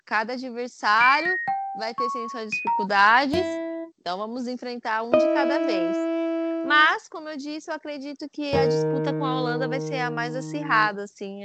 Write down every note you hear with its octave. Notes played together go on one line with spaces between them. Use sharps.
D7
A#6
G5
C#6
D#7
A#5
E4
E4 D#5
D#3 D#4